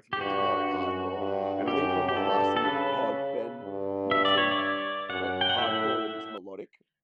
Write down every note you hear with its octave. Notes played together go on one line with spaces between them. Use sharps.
G4
G2 F#4
F#2
G2
F#2 G4
G4
G2 A4
A4
C#3 B4
G2
E5
D5
C#5
D5
F#2 F#5
G5
F#5
A2 E5